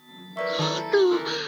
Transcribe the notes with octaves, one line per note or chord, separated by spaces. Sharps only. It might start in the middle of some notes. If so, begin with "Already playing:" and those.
A#4 B4 D5 E5 C#6
D#3 E4 A4 A5 A#5
E3 A4 A#4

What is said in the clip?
No,